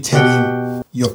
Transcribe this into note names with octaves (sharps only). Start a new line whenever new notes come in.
B2 G4 F#5 G5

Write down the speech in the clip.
telling your